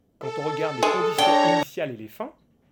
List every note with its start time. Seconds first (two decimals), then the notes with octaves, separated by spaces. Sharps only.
0.20 A4
0.83 G#3
1.18 D4 C#5 G5 A#5